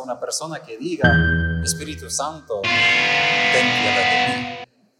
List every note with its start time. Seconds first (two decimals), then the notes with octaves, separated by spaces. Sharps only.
1.04 E2 G6
2.64 B3 F4